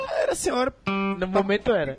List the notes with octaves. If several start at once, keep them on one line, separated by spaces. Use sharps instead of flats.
G3